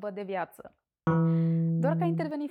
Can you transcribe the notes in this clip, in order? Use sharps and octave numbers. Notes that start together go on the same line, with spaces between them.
E3